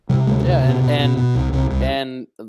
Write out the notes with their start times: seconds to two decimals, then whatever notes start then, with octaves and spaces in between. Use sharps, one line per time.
0.09 C3 G3
0.27 D2 G#3
0.45 C3
0.64 B2
0.81 B2
0.99 B2
1.17 B2
1.35 C2
1.53 C2
1.70 C2